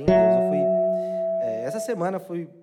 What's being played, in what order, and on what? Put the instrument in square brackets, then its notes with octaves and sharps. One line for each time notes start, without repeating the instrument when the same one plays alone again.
[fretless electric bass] F#3 [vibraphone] E5